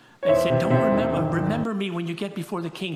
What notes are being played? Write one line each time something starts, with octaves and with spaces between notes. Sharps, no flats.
C#5
E2 C5 E5
C3
C3 C5 E5
E1
G#1
G#1